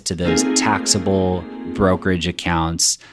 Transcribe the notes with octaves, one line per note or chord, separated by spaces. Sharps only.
A3 A#3 C4 D#4 F4 G#4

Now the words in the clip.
to those taxable brokerage accounts